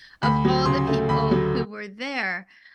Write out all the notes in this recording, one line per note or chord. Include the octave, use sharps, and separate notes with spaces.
D2 B5
F#3
C#3 C6
A3
D2 B5
F#3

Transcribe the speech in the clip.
of all the people who were there.